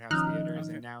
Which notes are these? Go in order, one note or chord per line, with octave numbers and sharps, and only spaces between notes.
D#3 F3 C#4 D#4 F6 F#6